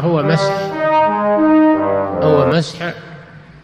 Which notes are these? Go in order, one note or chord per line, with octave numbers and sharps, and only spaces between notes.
G3
D#4
G#3
D#4
G2
F2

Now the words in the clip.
هو مسح. هو مسح